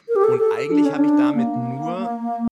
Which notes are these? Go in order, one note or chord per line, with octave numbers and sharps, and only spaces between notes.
A#4
G4
A4
A4
A4
D4
C#4
D4
A#3